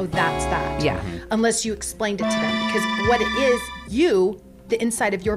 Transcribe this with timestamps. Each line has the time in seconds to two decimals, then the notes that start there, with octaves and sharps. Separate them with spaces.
0.13 A#2 D3 C4 C#4 E4 F#4 G#4 C#5
2.20 A3 E5 B5 D6 A6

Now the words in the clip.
oh that's that Yeah. Mm-hmm. unless you explained it to them because what it is you the inside of your